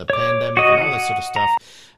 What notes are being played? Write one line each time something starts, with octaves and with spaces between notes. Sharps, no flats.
C#5 D6
F#4 D#5
F#5
A#5